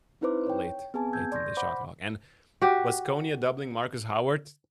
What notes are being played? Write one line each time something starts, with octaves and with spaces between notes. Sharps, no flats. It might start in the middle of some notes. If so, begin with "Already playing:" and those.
C4 D#4 E4 B4 C5 D6
C#5 G5
B3 C4 G#4 G#5 A5
E6 G6 G#6
D5 C6 C#6 G6 A#6
C5 F#5 B5 D6
F#4 G4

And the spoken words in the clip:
late late in the shot clock and. Baskonia doubling Marcus Howard.